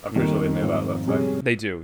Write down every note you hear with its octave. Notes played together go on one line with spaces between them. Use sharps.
F2 D#3 G3 A#3
G#2 F3 C4 F4
C3 G3 C#4 G#4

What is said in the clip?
I'm pretty sure they know that at that time. they do.